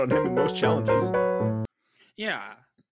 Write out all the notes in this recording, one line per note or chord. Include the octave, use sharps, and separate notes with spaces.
A#4 C5
F#3
A4 B4
A2 A4 B4
A#4 C5
F#3
B4 C#5
A2